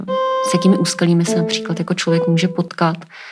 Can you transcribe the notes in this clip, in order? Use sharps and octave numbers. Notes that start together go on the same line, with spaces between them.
C5
A3
B4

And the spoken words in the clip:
s jakými úskalími se například jako člověk může potkat,